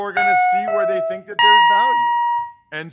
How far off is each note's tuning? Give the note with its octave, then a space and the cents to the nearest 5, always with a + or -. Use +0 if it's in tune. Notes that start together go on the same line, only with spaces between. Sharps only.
F#5 -25
E5 -15
A#5 +35